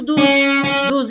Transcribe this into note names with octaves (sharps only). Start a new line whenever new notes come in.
C#4
C#4